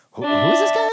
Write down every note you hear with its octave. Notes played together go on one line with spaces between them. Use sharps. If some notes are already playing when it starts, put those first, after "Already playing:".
D4 E5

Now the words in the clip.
"Who- "Who is this guy?